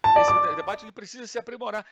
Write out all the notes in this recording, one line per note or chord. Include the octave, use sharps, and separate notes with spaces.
A5
D5
D6